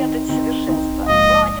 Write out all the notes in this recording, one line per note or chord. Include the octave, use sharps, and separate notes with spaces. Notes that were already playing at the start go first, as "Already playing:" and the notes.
Already playing: D#3 C4 D#4
D#3 C4 D#4
D#3 C4 D#4
G#2 F3 A#3 D#5